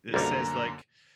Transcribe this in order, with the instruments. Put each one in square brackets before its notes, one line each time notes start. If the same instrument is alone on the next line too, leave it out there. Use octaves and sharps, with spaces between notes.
[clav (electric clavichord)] B1 G3 [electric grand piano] F#2 D3 A#3 [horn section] A#5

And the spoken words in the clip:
That Yeah. says like